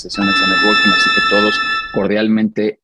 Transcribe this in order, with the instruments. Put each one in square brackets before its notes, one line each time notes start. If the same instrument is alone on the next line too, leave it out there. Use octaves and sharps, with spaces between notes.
[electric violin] E6 A6